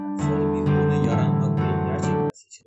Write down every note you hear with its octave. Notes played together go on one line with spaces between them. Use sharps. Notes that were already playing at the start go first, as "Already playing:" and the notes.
Already playing: G3 D4
E2 D3 A3 E4
F#2 D3 G3 C4 G4
A2 E3 A3 E4
F#2 E3 A3 C4 F#4
D3 F#3 A3 D4 G4